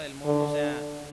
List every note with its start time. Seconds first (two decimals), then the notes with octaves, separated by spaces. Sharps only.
0.25 D3